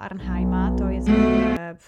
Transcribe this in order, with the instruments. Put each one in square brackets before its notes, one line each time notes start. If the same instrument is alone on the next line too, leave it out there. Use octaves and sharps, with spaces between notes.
[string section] B1
[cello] B2 A3